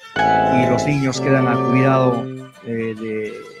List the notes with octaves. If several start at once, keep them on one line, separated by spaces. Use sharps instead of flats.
A1 G#3 C4 E5 F#5 G#5
C3 F#3 A3 D5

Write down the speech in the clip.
y los niños quedan a cuidado eh, de